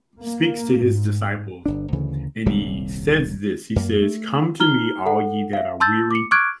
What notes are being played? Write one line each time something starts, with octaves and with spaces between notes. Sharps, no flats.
A#3
G#2
G1 D4
D2 C#3 E3
D#1 C2 C3 G3
F#2 A#3
A3
D#4 A#5 F6 G7
A4 F#5
E5 F5
A5 C6 E6 G6 A6
D6 C#7
C#6 D6 F6 F#6 G#6 D7